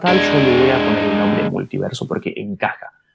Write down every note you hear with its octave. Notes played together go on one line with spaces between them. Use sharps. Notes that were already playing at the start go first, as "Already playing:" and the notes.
G#3 D4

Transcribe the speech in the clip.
tal, yo le voy a poner el nombre multiverso porque encaja.